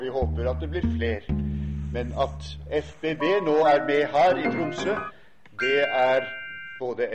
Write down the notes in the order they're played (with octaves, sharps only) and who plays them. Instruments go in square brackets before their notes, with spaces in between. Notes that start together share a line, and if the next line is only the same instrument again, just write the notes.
[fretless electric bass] D#2
E2 A#3
D2 G#3
[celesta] D5 B5 C#6
D#4 D5 D#5 E6 F#6 A#6
[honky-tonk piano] F#2 C3 F#6 E7
G#2 B2 A#3 C4 F5 C7
F4 D#5
G#1 F#2 G3 G#6 D7
D6 D#6 F#6
[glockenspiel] F6 G6 C7 D7 F7